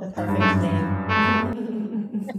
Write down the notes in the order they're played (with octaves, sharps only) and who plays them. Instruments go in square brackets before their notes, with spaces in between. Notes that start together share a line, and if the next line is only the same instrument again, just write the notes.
[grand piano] G#2
G2
[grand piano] F#2 [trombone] A3
[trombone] A3